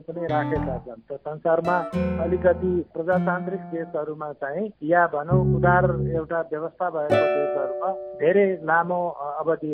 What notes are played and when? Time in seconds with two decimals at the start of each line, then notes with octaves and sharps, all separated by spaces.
0.12 E4
0.29 C3 D4
0.55 E1
1.64 D4 A#4 E5
1.93 E2 F#3 A3 C5
3.12 F3 G3
5.30 C#2 C#3 G#3 F#4
7.10 F#4 D5 E5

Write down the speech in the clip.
पनि राखेका छन्। त संसारमा अलिकति प्रजातान्त्रिक देशहरूमा चाहिँ या भनौँ उदार एउटा व्यवस्था भएको देशहरूमा धेरै लामो अवधि